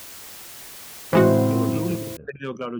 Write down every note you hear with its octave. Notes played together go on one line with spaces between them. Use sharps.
A2 C#3 E3 G#3 C4 E4 F#4 C5